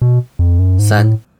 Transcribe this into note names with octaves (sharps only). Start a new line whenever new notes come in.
B2
F2
F#2
G#2
A2